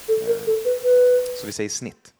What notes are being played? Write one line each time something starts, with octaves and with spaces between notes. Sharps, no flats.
A4
A#4
A4
B4
B4